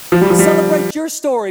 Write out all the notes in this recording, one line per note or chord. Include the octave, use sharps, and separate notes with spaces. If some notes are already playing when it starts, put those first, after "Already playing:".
F3
G3
F3
G3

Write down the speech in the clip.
Celebrate your story.